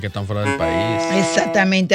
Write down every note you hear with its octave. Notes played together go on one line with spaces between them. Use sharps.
C#3
E3 E5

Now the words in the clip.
que están fuera del país. Exactamente,